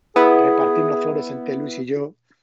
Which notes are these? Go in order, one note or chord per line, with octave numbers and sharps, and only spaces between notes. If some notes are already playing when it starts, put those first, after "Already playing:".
B3 E4 G#4